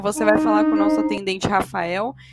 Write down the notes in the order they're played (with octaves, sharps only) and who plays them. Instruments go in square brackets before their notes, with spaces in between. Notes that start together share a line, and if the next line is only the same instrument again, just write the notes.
[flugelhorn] D#4 [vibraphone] D#5
[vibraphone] D4
C5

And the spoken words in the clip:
Você vai falar com o nosso atendente Rafael